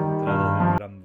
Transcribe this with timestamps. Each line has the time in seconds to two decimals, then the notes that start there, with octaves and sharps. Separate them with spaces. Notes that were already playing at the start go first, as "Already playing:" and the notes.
Already playing: D#3 G3
0.27 G2
0.60 F3